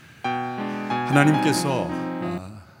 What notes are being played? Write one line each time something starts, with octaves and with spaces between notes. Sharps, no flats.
B2 G5
G#3 D4
B2 G#5
G5
G3 C4 D#4
G#5
F3
C4 D#4
F3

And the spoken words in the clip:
하나님께서 아,